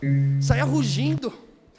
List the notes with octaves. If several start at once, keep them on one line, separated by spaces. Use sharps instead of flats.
C#3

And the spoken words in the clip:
saia rugindo.